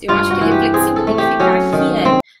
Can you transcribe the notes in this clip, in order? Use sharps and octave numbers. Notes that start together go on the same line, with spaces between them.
G2 F4
F#4
E3
G4
C4 G#4
A4
A3
G4
F#3 C#4
D#3
C4